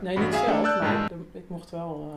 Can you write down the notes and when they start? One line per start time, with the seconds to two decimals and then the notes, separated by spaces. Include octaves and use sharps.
0.16 A1 G2 F#4 B5
0.33 G#4 E5 F5 G#5
0.47 A3 A#3 D4 A4
0.64 D5 A5 E6 F#6 G6
0.82 G2 G#3 A5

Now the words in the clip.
Nee, niet zelf, maar Nee. de- ik mocht wel.